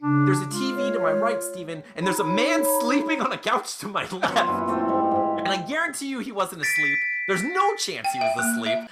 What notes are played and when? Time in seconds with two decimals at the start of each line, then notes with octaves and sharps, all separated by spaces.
0.02 C#3 D4
0.50 G#3 F4
0.76 C#5
2.02 D#4 C#5 A#5 B5
4.28 F#3 B3 F4 F#5
4.47 F#2 A#2 E4 F4
4.67 A3 C4 A4
4.88 G#2 G3
5.11 G#2 G4
6.63 A6 B6 D7
8.04 G5
8.21 E5
8.39 A#3
8.66 E5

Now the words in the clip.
there's a TV to my right, Steven, and there's a man sleeping on a couch to my left. and I guarantee you he wasn't asleep. There's no chance he was asleep.